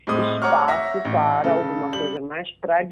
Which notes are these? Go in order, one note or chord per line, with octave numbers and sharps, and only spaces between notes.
A2 G#3 C4 D#6
C#5 F#5 A#5 C#6 D6 F6
E5 A#6
A1
C#3 A4
G3 F#7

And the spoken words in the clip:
espaço para alguma coisa mais